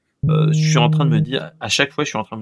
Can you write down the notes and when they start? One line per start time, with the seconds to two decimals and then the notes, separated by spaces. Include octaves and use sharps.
0.23 C#3
0.27 D#3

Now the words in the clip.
je suis en train de me dire, à chaque fois, je suis en train de